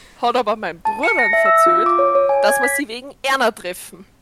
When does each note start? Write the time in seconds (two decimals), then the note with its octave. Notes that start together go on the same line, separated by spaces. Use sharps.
0.85 A5
1.03 C#7
1.19 A#6
1.33 E5
1.46 E6
1.66 F4
1.86 D6
1.99 C#5
2.15 C#5
2.29 G#5
2.48 G#6
2.63 B6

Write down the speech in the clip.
hat aber meinem Bruder verzählt, dass wir sie wegen Erna treffen.